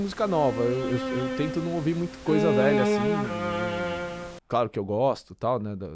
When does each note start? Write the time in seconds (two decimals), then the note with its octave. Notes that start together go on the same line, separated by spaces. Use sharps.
0.25 C4
2.27 G#3
3.27 F3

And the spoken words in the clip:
música nova. Eu, eu, eu tento não ouvir muito coisa velha assim. E, claro que eu gosto tal, né,